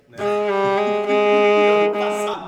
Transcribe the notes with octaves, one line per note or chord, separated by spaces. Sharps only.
G#3
G3
G#3
G#3
G#3